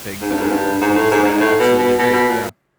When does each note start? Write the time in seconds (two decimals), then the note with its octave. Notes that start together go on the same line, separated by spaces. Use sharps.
0.22 G#2
0.31 G2
0.41 G#2
0.51 G2
0.81 G#2
0.95 A2
1.11 G#2
1.25 G#2
1.40 A2
1.59 B2
1.79 B2
1.99 B2
2.13 B2
2.28 A#2